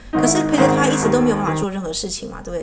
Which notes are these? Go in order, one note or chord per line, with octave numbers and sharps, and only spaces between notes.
G#1 G#2 D#3 D#4
E4
D#4
C#4
G#1 G#2 D#3 C4
D#2 D#3
D#3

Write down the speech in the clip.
可是陪着他一直都没有办法做任何事情嘛，对不对？